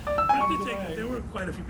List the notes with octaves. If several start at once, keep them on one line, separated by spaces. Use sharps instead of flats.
D5
E6
G#5
C#6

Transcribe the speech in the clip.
But out of the take, way. there were quite a few.